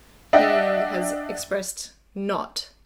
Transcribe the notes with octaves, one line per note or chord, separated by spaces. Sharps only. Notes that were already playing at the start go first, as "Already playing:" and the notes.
D4 D#5 E5 F#5 G5